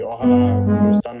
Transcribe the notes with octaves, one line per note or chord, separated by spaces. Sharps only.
G2 B3
G#3